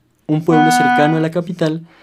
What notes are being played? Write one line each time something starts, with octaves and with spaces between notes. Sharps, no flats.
B3